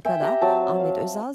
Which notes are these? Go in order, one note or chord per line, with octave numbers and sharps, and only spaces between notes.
E5 G5 G#5
G4 A#5
F#3 C4 A5
F5